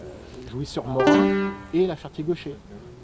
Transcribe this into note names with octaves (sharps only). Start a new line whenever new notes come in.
G4
D4
G3